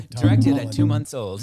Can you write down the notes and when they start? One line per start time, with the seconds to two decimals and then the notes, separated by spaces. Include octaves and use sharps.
0.23 A2 D4
0.31 C#4
0.38 C4
0.46 C#4
0.78 A2 D4